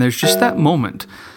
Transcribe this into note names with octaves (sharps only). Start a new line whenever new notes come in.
G3 F#4 A#4 E5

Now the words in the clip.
there's just that moment